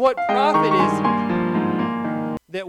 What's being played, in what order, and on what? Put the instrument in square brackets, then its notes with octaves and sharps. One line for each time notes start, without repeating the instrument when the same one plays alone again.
[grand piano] F5
G#3 D#5 G5
D#3 A#5 C#6
C#6
G2 G#5 C6
A#3 G#5 C6
F3
G#2
A#3
D#3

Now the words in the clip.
what profit is it that